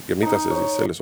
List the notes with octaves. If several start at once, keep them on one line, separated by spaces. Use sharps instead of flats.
D#4
C#5